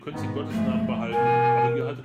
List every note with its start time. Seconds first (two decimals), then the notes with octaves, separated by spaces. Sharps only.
0.12 G#2 D#3 B3
0.51 F#1 F3 G#3 A3
1.12 A1 B2 A#4 G#5